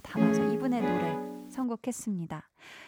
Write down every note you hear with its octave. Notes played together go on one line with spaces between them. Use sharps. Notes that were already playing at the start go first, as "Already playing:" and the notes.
E3 A3 C#4 G#4
F#3 B3 D4 G#4 B4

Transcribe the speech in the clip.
담아서 이분의 노래 선곡했습니다.